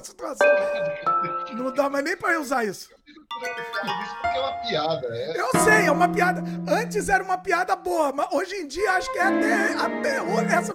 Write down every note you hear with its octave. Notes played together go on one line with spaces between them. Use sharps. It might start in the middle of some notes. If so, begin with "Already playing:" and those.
D5 G6 D#7
F3 E6
A#5 D6 B6
F5 F#6 B6 C#7 D#7
A#4 G#6 A6
D6 F6 G6 A6
G#5 A#5 B5 C#6 D6 A#6
A6
F5
F3 E4 F#4 D#5 F5 B5
C5
A3 C#4 D4 E4 F4
A#3 D#4 G#4 A#4
F3 G#3 A4 A#4 F5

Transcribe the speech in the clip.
a situação. Não dá mais nem para usar isso. Isso porque é uma piada. É... Eu sei, é uma piada. Antes era uma piada boa, mas hoje em dia acho que é até, até essa